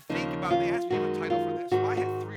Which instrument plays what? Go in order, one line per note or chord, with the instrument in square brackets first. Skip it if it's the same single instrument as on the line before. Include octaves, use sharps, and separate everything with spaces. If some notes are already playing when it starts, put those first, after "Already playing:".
[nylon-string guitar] D#2 C#3 F3 D#4
F4
F#2 D#3 G#3 F#4
F4
G#2 D#3 G#3 F#4
F#4